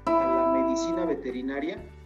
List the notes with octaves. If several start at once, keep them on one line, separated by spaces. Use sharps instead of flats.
E4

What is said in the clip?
a la medicina veterinaria